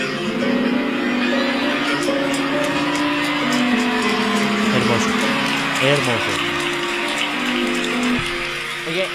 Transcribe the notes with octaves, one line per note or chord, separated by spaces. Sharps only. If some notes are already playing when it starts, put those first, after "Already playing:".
Already playing: G#3
A3
A3
B3
C#4
D4
B3
C#4
D4
C#4
D4
D4
B3
A3
G#3
G#3
A3
B3
C#4
D4
D4
B3
A3
B3